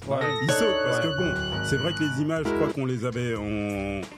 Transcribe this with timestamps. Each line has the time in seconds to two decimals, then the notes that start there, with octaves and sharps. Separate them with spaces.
0.21 A4 D#6 A#6
0.49 D4 D#4 A4 C#5 F#6
1.18 D1
1.52 G#1
2.45 G#3 E4 F#4 A#4